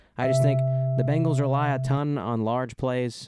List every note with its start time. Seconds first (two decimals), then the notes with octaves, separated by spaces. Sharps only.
0.22 C3 E5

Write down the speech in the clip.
I just think the Bengals rely a ton on large plays.